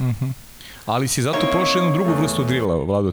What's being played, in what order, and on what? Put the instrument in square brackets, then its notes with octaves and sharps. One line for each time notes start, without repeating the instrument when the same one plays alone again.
[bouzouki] A#3 C#5 [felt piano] C4 D#4 E4
[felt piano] E2 A3